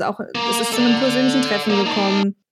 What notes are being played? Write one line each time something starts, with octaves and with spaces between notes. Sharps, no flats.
A#3
A4 D5
A#3
D#4 A5